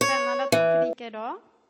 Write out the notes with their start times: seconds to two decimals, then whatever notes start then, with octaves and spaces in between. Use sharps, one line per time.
0.01 C#5
0.52 E3